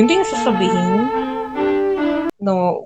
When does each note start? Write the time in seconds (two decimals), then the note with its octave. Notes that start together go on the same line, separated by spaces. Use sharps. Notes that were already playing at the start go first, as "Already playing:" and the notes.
Already playing: A4
0.31 A#3
1.13 C4
1.55 D4 G4
1.97 D4 E4